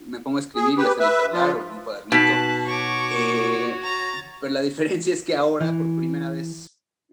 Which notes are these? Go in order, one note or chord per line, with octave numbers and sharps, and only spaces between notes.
G#4
G4 B4
B4 E5
F3 F4
B2 D#4 A5 F#6 B6
F#4 C#5 C#6 D6
A#5 A6
E3